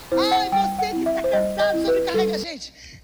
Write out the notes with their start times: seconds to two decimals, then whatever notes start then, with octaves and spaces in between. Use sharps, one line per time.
0.11 C4 E4 C5
0.31 F#5
0.52 G3 G5
0.79 F#5
0.92 C4 E4
1.06 E5
1.24 C5
1.33 G3 D#5
1.60 D#5
1.74 C4 E4
1.88 B4
2.14 G3 A4